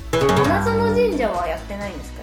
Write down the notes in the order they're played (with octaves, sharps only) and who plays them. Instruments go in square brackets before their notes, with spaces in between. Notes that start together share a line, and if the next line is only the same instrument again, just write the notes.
[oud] E3
C#3
F#2
C#3
G2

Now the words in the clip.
花園神社はやってないんですか？